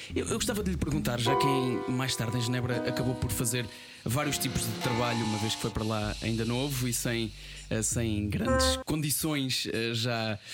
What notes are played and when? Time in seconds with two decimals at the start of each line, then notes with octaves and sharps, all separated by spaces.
0.10 F2
0.28 A#2
0.40 G#3
0.60 D2
0.79 F#3
0.92 G#3
1.25 F4 G4 B4 F#5 B5 C6
2.71 B3 D#4
4.26 F2 G#2 F4
4.45 F3 B3
4.81 B3 D4 C#5 F5 G#5
6.04 G1
7.92 F2
8.47 D2 C4